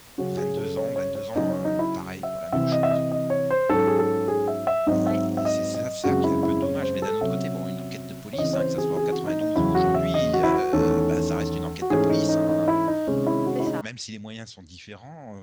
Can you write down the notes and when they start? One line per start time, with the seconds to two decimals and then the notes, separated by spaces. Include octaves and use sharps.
0.18 C#3 F#3 C#4 F#4
0.37 G#4
0.57 A4
0.77 C#5
0.96 C#5
1.15 C#5
1.35 C#3 F#3 C#4 D#4
1.50 C#4
1.65 D#4
1.79 E4
2.23 E5
2.52 C3 E3 C4 E5
2.72 D#5
2.83 E5
2.91 D#5
3.12 D#5
3.30 C#5
3.50 C5
3.69 G#2 F#3 C#4 A4
3.87 G#4
3.99 A4
4.28 G#4
4.48 E5
4.67 E5
4.87 G#2 F#3 C4 D#5
5.07 E5
5.37 E5
5.45 D#5
5.74 D#5
6.04 F#2 C#3 G#3 C4 F#4
6.24 E4
6.43 E4
6.62 C#5
6.82 C5
7.02 A4
7.21 C3 F#3 C#4 E5
8.33 C#5
8.38 C#3 E3 C4 D#5
8.53 C#5
8.58 C5
8.78 G#4
8.97 G#4
9.12 F#4
9.27 D#4
9.41 D#4
9.56 E2 C#3 F#3 C#4 E4
9.75 F#4
9.94 E5
10.14 D#5
10.33 F#4
10.43 E4
10.53 F#4
10.73 E2 D#3 A3 C#4 A4
11.82 F#4
11.90 G#2 E3 A3 C#4 G#4
12.09 D#4
12.29 D#4
12.49 D#4
12.68 E4
12.88 D#4
13.07 C3 D#3 G#3 C#4
13.26 E4
13.46 F#4
13.60 E4
13.66 D#4